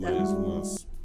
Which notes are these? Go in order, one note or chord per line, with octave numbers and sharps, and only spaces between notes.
F#4
E4
G3
G#3